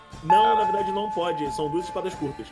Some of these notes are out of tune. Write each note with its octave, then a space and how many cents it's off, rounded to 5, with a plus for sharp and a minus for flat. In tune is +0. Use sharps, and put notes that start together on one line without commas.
A5 -35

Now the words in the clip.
Não, na verdade não pode. São duas espadas curtas.